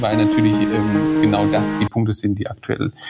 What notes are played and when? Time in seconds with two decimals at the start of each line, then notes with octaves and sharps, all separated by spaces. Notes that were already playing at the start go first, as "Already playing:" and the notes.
0.12 D#4
0.33 D#4
0.53 G#3
0.74 G#4
0.95 D#3
1.15 D#3
1.36 D#3
1.57 G#3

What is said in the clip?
weil natürlich ähm, genau das die Punkte sind, die aktuell